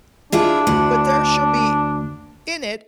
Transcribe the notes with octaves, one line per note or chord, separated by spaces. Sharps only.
D4 E4 F4 G#4
D2 F#5